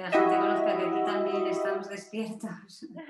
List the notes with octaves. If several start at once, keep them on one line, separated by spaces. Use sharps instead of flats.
E4 F#4 G4 D#5 E5